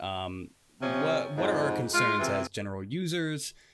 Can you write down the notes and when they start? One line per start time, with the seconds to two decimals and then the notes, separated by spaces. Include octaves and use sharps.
0.81 C3 F3 C#4
1.36 F2 G#2
1.94 G#3 F4
2.19 C3 E3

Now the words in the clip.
Um, what what are our concerns as general users?